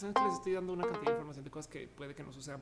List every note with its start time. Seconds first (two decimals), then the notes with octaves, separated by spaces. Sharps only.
0.16 C4
0.83 A#3
0.94 G#3
1.07 A#3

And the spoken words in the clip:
que les estoy dando una cantidad de información de cosas que puede que no sucedan